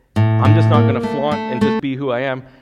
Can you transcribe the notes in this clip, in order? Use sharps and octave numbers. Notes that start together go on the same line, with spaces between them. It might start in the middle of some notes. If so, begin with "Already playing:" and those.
A2
A2
A#3
A3
A3
A3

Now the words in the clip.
I'm just not going to flaunt and just be who I am.